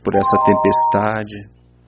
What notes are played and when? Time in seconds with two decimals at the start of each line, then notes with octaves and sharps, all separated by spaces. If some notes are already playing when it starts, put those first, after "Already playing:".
0.14 G5
0.23 C6
0.32 D#5
0.41 A#5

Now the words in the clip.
por essa tempestade,